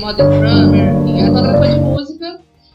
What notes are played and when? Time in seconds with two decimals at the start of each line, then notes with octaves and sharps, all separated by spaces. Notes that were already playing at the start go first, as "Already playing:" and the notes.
0.19 G1 C#5
0.52 G2 F#3 A#3
0.85 G1
1.19 G2 F#3 A#3
1.52 F#1 D5